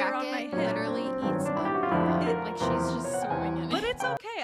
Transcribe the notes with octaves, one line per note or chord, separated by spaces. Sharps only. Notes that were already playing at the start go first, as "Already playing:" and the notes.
Already playing: D4
A#2 F#3 C#4
D4
C4
C4
G2 D#3 F#3 C4
C#4
D4
E4
G4
F#4
F4
F2 D3 F3 E4
F4
A#4
E2 C3 F3
C#5
F#5
G5
E2 C3 E3 G#5
C#3 G5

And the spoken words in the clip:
around my hip. literally eats up Leah. It- like she's just swimming in But it. But it's okay.